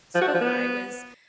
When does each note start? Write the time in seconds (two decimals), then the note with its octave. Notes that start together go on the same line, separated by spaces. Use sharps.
0.15 F3
0.21 F#4
0.28 D4
0.34 F3
0.41 B3